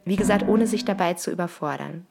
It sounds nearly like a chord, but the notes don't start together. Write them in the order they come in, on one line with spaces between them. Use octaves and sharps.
G3 A#3 B3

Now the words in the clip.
Wie gesagt, ohne sich dabei zu überfordern.